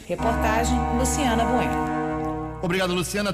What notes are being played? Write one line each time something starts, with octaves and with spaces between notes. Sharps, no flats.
C#2 D3 D#3 B3 D#5